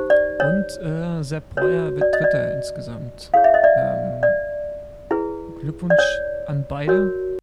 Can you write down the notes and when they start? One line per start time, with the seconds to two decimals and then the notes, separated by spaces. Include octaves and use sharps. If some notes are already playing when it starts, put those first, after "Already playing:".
Already playing: D#4 G4 C5
0.10 D5
0.40 C#5
1.57 F#4 B4 C#5
2.01 D5
2.13 D#5
2.24 D5
3.34 E4 G#4 C#5 F5
3.44 E5
3.54 D#5
3.63 D5 E5
4.23 D5
5.11 E4 G#4 B4
5.90 D5
5.99 C#5
6.88 F#4 A#4 C#5